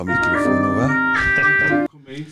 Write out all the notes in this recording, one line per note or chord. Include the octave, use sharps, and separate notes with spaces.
F4 A#4
D#4
D4 D5
C4 D#4
D5
A#4
G4
G4
D4 F4